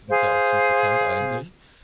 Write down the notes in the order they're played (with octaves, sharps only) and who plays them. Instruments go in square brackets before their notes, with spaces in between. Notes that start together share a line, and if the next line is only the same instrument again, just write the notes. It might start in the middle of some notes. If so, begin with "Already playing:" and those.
[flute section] G#4 C5 F5